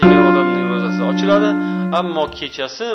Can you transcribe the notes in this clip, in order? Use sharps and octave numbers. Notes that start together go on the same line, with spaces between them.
F#3 D4 F4